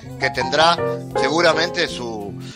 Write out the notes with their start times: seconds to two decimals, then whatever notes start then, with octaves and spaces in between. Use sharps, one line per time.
0.03 C3
0.22 F5 G#5
0.41 F3 G5 A#5
0.60 F5 G#5
0.78 C3 A#4 D5
1.15 A#3 G#4 C5
1.53 C4 G#4 C5
1.90 F3
2.28 C3